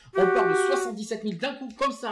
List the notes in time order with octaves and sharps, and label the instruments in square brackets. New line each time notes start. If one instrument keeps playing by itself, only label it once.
[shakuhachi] F#4 [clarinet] G4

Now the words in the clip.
On parle de 77 000 d'un coup, comme ça.